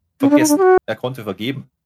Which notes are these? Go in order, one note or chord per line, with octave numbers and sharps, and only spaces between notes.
C#4
D4
D#4
D4
G4
F#4